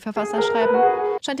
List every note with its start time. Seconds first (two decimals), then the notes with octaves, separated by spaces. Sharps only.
0.16 G#4
0.38 A#4
0.61 B4
0.74 F#4
0.83 G#4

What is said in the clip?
Verfasser schreiben, scheint